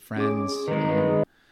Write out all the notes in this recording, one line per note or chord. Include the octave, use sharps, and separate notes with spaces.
C#4 G#4 D6
D#3 G#3 D#4 B4